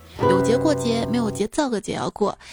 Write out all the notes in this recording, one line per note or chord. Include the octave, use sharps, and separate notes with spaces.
F#2 C3 B4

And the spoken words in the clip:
有节过节，没有节造个节要过。